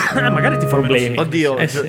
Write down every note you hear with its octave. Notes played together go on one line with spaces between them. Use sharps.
C#2 D#5